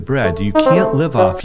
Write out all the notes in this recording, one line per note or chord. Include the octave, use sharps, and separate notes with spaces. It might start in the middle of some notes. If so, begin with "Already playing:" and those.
A3
D#4
C4
A3
F#3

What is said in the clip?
bread, you can't live off